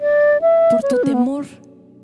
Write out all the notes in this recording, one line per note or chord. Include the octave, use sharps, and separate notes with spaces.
D5
E5
C#5
B4
C#4
B3